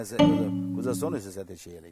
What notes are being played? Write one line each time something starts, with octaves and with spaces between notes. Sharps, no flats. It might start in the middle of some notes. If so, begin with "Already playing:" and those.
A2 F#3 C#4 D4